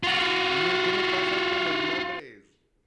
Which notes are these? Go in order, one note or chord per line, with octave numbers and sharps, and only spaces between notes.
F4 F#4